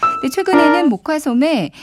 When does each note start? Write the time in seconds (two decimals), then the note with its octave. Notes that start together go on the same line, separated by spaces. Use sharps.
0.03 E6
0.53 D4 A#4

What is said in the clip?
근데 최근에는 모카솜에